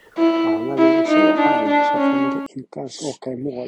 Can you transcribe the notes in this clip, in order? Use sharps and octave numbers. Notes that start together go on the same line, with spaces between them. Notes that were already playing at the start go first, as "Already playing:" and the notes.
E4
E4
D#4
D4
D4
C#4